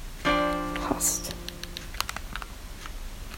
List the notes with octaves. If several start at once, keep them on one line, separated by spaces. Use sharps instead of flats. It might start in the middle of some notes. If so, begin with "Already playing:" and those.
F3 D4 C5 G5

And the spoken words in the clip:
Fast.